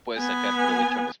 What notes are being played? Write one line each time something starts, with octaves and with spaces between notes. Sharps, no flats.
B3 G#5